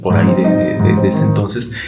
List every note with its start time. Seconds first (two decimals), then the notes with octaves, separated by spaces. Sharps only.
0.10 G#2
0.27 C4
0.44 D#4
0.62 G3
0.79 G#2
0.97 C4
1.13 D#3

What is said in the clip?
por ahí de, ese entonces,